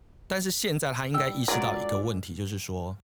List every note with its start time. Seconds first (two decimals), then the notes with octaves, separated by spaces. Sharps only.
1.14 G3 G5 E6
1.48 D3 F#3 G#3 F4 D5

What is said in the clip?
但是现在他应该意识到一个问题，就是说，